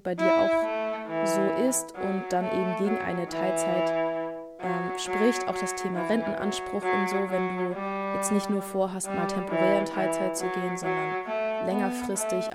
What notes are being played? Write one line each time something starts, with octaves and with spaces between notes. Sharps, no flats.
E4
A3
E3
F#3
A3
F#3
E3
F#3
F#3
F#3
E3
F#3
F#3
F#3
G3
G3
E3
E3
F#3
F#3
A3
B3
A3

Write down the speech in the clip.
bei dir auch so ist und dann eben gegen eine Teilzeit ähm, spricht. Auch das Thema Rentenanspruch und so, wenn du jetzt nicht nur vorhast, mal temporär in Teilzeit zu gehen, sondern längerfristig.